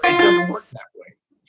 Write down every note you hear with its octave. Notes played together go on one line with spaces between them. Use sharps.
F4
F4